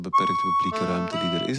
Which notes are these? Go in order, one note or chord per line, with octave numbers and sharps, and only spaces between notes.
C#6
A3
E4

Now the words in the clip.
beperkte publieke ruimte die er is?